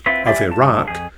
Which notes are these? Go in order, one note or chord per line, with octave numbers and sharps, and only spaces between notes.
C4 E4 F4 B4
E4 G4 G#4 D5 E5
G2 A5
F2 G#4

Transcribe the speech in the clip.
of Iraq,